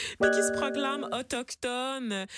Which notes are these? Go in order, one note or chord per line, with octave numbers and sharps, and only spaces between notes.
A#3 G4 D5 D#5 F#6 G#6